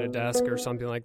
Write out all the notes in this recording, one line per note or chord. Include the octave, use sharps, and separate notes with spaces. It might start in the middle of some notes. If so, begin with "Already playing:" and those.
Already playing: B2
B3